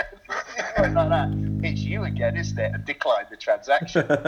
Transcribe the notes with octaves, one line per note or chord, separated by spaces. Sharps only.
G#1 G#2